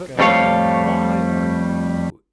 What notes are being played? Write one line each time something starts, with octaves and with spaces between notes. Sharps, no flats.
F2 G3 A3 C#5 F5